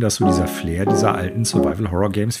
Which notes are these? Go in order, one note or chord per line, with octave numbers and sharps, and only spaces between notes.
F3 G#3 C#4 F#4
F3 G#3 C#4 G4
F3 G#3 C#4